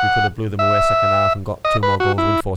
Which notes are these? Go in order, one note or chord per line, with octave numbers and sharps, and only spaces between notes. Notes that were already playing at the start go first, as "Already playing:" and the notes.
Already playing: F#5
E5
D#5
B4
F#4
E4